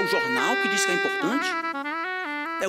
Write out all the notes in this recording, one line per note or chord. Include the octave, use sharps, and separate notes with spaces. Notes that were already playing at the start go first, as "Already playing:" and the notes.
Already playing: A#4
G4
C#4
E4
F#4
E4
E4
C#4
D4
E4
F#4
D4
E4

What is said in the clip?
o jornal que diz que é importante? É